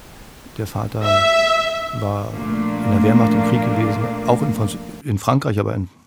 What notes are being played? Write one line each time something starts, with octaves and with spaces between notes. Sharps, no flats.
E5
A#2 F3 A3 A#3 D4